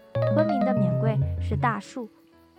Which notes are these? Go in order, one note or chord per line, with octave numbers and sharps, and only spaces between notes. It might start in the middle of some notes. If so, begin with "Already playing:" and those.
A#2 C#5
D#5
G#3 C#5
D#5
G#3 F5
G3 D#5
C3
C3
C#3
F2
F2
C#3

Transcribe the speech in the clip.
昆明的缅桂是大树。